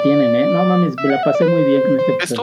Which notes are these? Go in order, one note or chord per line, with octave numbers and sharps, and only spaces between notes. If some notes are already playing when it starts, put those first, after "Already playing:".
Already playing: D5
E5
F#5
E5
D5
B4
C5
C5